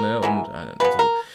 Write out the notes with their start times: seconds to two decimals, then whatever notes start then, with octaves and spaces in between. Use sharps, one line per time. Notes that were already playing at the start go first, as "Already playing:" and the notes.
Already playing: A#4
0.22 E3 G#3 B3
0.80 C#3 F#3 B3 B4
0.99 A#4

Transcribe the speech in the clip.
ne, und äh, so.